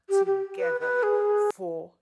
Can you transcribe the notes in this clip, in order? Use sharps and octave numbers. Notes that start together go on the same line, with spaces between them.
G4
G4
B4
B4
G#4